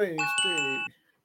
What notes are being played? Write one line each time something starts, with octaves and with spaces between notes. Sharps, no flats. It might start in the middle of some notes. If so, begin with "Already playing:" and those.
G#5 C#6 F#6 E7
F#7
E7